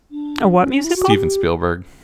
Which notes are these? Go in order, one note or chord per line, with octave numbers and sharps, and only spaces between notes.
D4
C#4
C#4
E4
F#4
G4